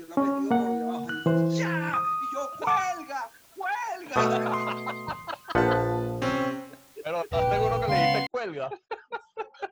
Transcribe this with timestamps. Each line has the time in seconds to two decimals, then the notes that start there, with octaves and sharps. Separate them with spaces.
0.17 C#4
0.51 A#3 F#5
1.09 F#6
1.26 E3 C5
1.94 D#6
2.67 F#5 D6
4.16 B2 A3 D#6
4.54 C6
5.55 A#1 F3 B4 F#5 A5
6.21 C3 C4 C#4
7.32 E1 A#1 G4 B4
7.88 C#3 G#3 B3 C#4 F5 C6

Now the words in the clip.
me lo ha metido por debajo y ¡ya! Y yo, ¡cuelga! ¡cuelga! Pero ¿estás seguro que le diste cuelga?